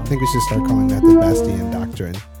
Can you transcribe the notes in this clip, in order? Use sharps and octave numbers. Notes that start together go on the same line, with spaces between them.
B5
C4
E4
A#3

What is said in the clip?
I think we should start calling that the Bastién Doctrine.